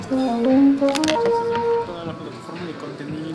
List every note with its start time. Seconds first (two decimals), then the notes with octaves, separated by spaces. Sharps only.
0.11 C4
0.28 A#3
0.46 C4
0.57 C#4
0.81 C#4
0.98 D#4
1.15 A#4